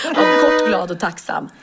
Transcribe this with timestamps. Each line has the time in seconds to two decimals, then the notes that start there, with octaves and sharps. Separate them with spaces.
0.14 D#4 B4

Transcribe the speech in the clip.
av kort, glad och tacksam.